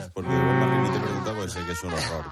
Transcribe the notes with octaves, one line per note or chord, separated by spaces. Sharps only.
C3 F#3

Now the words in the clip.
pena. Porque de Bob Marley ni te he preguntado porque sé que es un horror.